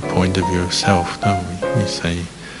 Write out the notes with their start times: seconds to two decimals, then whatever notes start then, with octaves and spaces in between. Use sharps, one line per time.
0.02 D3 F#3 B3 E4
0.42 A#5
0.83 G5
1.23 F5
1.62 C#3 F3 G#3 C#4 C5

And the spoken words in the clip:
point of view of self, don't we? We say,